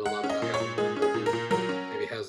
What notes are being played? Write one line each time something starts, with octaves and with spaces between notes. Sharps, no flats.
G#3 F#5
C#4
D#5
A#2
C#5
A#2
G#3 G#4
C#4
G#4
A#2
A#4
A#2
F#3 A#4
C#4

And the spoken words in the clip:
a lot about having a member who, who maybe has